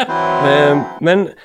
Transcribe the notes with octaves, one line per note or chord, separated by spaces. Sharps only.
E3 F#3 C4 E4 B4 C5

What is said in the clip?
Eh, men